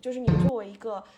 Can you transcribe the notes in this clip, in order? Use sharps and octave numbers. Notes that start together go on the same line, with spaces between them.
D3 F3